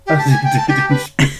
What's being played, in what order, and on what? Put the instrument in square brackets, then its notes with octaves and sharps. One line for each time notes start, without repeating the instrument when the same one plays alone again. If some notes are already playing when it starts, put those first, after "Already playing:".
[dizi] G4
A5
G#5
G5
A5
G4
B4